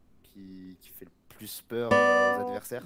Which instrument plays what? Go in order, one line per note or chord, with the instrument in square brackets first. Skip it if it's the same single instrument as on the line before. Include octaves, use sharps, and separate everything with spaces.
[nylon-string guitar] B3 [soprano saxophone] D5